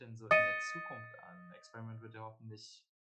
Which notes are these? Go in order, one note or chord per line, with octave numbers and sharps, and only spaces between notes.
D#5 A6 C#7 D#7